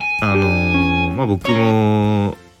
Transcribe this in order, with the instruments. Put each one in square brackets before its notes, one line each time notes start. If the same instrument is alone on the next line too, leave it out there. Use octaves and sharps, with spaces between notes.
[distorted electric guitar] G#5
[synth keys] D4 G4
C#4
[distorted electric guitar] C#4 [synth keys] C#5 A#5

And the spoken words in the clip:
ああのー、まあ僕も